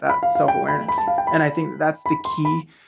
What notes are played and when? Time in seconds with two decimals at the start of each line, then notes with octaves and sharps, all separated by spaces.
0.09 B5
0.23 F5
0.35 F5
0.48 G5
0.68 B5
0.88 B5
0.98 A5
1.08 F5
1.18 G5
1.27 B5
2.06 B5
2.25 C6
2.45 B5